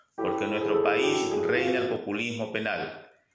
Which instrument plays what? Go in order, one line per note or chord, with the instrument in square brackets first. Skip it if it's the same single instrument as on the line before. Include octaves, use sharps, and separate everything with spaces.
[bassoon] A2 [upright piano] G4
[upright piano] G#4
A4
G#4
F#4
G4
G#4
F4
F#4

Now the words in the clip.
porque en nuestro país reina el populismo penal.